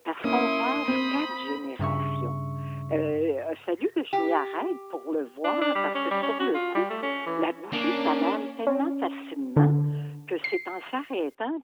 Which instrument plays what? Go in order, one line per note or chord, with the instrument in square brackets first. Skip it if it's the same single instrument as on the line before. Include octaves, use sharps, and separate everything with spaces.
[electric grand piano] A#3 [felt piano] C#4 [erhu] E4 [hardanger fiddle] C6 D#6
[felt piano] C4 [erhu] B5
[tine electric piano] G2 C#3 E5 C#6
[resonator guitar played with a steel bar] G4
[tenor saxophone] D4
D4
G3
C#4
G3
C#4
F#4
F4
G3
A3
C#4
E3
[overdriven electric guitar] A#3 [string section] C#4 [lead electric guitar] D4
[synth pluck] C#4
D3
C7